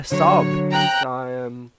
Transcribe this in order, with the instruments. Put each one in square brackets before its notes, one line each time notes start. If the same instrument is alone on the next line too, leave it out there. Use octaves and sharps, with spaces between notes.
[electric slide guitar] D3 F#3 [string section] C#5
[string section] G5 A#5 F#6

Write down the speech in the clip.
sable dans euh,